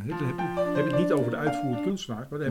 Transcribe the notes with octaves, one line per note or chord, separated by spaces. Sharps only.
F3
F3 G5
D5
D4
C5
D4 D5
A#3
D4 F5
D4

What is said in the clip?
hè. Dan heb je, dan heb je het niet over de uitvoerend kunstenaar, maar dan heb